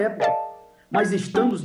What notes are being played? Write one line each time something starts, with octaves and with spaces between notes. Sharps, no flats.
G#4 A#4 D5 D#5 F5 A5
F4 G#6
G3 C#4 G5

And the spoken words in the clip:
época. Mas estamos